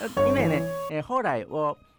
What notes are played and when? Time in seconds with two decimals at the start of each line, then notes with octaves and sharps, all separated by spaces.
0.17 G1 C#5
0.38 E3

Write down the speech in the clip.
因为呢，呃，后来我